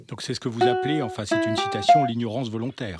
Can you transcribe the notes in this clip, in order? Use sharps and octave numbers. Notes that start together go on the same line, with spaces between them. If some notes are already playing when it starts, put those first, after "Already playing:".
F#4
E4
G4
F5